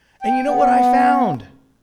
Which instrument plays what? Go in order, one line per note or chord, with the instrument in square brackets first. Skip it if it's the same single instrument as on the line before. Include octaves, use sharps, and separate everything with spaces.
[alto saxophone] G5
[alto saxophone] B3 [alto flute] F#5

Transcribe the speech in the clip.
And you know what I found?